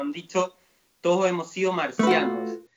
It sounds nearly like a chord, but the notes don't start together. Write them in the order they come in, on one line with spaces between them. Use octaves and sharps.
A3 B4 F#4 F4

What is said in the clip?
han dicho, todos hemos sido marcianos